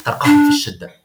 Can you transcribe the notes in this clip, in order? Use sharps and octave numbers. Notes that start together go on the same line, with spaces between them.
D4